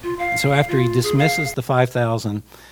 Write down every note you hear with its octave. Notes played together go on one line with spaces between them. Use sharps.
F4
F5
F4
G#4
F5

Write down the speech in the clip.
And so after he dismisses the 5,000,